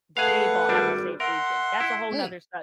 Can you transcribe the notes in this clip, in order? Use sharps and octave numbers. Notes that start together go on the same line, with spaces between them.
A3 G#4 B4 F5 F#5
G#1 G3 D4
A#4 E5 F#5 C6
E4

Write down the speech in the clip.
Daboll have the same agent. That's a whole hmm. nother